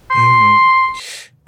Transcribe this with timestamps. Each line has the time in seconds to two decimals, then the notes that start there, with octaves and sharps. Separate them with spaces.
0.10 C6